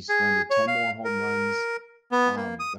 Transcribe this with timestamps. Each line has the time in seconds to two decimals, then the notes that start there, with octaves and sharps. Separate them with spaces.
0.09 G#4
0.50 C#5
0.68 F5
1.04 A#4
2.12 B3
2.36 A#3
2.59 D#6